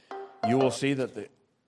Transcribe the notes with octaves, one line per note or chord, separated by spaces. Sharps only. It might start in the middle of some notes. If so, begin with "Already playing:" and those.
G4
F5
D5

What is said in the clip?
you will see that the,